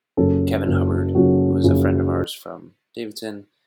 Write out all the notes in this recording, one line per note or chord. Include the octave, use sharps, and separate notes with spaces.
F#1 F#2 C#3 F#3 C#4 A4
F#1 F#2 C#3 F#3 C#4
F#1 F#2 C#3 F#3 C#4 F#4
F#1 F#2 C#3 F#3 C#4